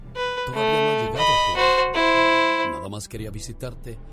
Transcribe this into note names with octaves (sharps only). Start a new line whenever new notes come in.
B4
A3
D#5 B5
F#4 C5
E4 C5